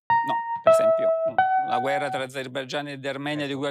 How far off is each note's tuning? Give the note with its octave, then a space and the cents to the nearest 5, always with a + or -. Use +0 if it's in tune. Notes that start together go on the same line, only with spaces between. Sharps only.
A#5 -5
E5 -20
F#5 +35